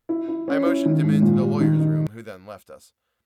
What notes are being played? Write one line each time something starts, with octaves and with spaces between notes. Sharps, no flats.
E4
E4
C#4
E4
D#3
G#2
A#2
G3
D#3
D#4